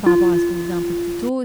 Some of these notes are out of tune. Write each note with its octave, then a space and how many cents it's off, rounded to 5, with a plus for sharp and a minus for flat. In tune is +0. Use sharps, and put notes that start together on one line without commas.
F4 -20